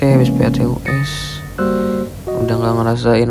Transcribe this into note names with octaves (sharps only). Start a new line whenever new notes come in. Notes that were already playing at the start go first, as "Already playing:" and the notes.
C3 E3 G#3 A#3 B3 C#4
D3 D#6 A6 A#6 C#7
G3 A#3 F#4 C5 E6 F#6
F#4 D#5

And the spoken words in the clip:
habis PAT US udah nggak ngerasain